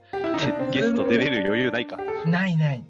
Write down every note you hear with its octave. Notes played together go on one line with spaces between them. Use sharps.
G4
E4
D#4
D4
C4
C#4
C4
C#4
D4
D4
G4
A4
G#4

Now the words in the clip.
で ゲスト出れる余裕ないか。ないない。